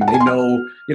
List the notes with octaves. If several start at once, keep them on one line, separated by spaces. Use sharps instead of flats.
F#5
A5
G#5
C6
F6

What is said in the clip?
and they know you